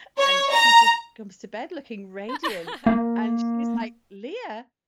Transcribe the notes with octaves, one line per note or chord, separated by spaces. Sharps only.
C#5
A#5
A#3